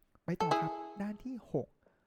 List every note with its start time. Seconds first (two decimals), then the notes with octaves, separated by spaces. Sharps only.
0.40 A4
0.51 E4 G#4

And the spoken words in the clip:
ไปต่อครับ ด้านที่ 6